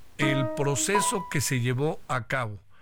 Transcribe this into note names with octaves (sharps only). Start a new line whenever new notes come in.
D#4
B5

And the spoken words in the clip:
el proceso que se llevó a cabo